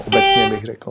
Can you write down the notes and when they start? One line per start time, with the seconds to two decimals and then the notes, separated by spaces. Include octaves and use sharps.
0.13 G4